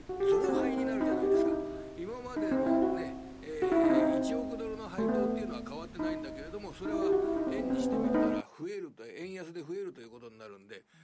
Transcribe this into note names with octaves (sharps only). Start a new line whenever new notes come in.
F#4
G4
A4
C4 F#4
D#4
C4
D#4
F#4
G4
E4
D#4
D#4
C4
E4
F#4
F#4
E4
D#4
C4
D#4
C4
A3
B3
D#4
D#4
E4
G4
F#4
E4
D#4
C4
B3
C4
B3
A3
B3
D#4
D#4